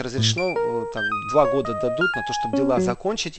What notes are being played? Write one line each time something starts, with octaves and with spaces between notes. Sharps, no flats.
A2
D7
A#4
G6
D#6
C#5
D#5
F6
G#5
C#4
F#3